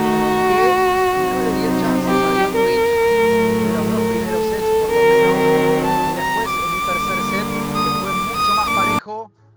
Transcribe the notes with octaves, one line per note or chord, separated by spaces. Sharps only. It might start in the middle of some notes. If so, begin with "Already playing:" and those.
Already playing: D#3 A3 D#4 F#4
C3 F#3 C4 D#4
G4
A#4
A2 F#3 A3
A#4
A4
A4
D#3 F#3 C4 A#4
A#4
A5
A#5
D6
D3 G3 A#3
D#6
D6
D#6
A2 F#3 A#3 D4 D6